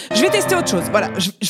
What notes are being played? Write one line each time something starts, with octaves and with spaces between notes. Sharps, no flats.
F3 D#5
C3 D5
F2
F2
A2
A3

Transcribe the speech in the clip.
je vais tester autre chose. Voilà, je